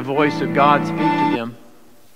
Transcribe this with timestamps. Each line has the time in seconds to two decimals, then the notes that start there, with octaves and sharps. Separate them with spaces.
0.14 A2 E3 G3 D4
0.56 D4
0.98 D4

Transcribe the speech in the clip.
voice of God speak to them,